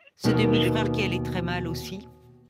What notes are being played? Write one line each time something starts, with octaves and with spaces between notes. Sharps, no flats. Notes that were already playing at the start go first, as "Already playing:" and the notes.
D#2 B2 A#3 B3 D#4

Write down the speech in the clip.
ce demi-frère qui allait très mal aussi.